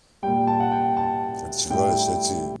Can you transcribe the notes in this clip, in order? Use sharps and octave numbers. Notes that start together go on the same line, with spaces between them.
A#2 G3 G5
A5
F#5
G5
A5
A2 G3 G5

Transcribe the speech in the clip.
Να τη συγχωρέσει, έτσι.